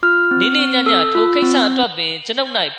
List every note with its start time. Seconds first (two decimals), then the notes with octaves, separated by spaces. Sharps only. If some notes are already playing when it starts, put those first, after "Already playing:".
0.03 F4 F6
0.31 C4
0.59 C4
0.86 A4 E6
1.15 F4
1.42 C4